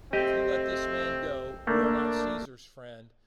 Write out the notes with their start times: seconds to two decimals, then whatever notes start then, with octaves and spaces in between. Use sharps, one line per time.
0.13 A3 C4 G4 D#5
1.67 A3 A#3 D4 A#4